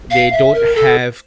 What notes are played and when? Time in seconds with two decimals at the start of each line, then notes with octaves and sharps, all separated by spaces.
0.11 F5
0.33 E5
0.55 A#4
0.75 A4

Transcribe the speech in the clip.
they don't have